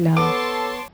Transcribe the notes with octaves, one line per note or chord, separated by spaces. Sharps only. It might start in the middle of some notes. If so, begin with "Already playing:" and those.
B3 A4 C#5 A5 C6 D6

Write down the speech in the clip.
lado.